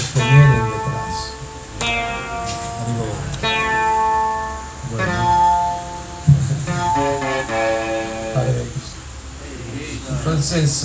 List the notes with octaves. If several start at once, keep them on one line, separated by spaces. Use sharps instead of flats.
A3
A#3
A3
F#3
F3
F3
C#3
C3
A2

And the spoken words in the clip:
que vienen detrás. Bueno. Entonces,